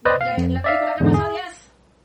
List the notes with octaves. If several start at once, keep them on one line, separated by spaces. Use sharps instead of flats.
B4 C5 D5 D#5
F5
F2
D5 E5 F5
E2 G#2 D3
G#4